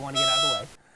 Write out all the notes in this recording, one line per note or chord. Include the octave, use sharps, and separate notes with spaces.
E5